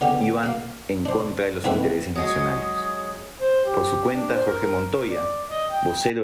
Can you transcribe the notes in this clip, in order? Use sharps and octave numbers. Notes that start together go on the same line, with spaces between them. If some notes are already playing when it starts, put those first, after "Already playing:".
D3 B3 C#4 G4
A#3 F5
D4 C5
G#2 A3 C4 E4 B4
F#3 G#3 C#4 D#6
C5
G4
D4
C5
A#4
D5
D#5
G5